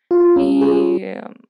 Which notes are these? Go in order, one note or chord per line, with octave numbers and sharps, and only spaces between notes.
F4
C#4
G#4